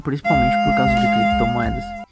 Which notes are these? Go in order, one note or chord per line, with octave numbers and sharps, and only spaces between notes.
G#3 F5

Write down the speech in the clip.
principalmente por causa de criptomoedas.